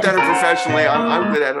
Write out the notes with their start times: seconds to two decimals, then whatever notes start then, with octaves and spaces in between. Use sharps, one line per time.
0.17 C#4 F4 A4 A#4 G#5
0.30 C5 F#5
0.68 B2 D#5
0.95 A#3 E4 D6
1.08 A4
1.22 G#3